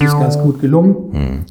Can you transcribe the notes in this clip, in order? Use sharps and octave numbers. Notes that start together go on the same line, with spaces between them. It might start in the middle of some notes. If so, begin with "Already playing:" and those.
D3